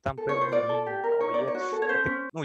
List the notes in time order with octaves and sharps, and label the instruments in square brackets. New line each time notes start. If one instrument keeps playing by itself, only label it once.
[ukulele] A4
C#5
F4
C5
F4 D5
A4
G4
A#4
D#4 C#5
D#4 D5
C#5
F#4
A4
C#5
C#4 C5
C#4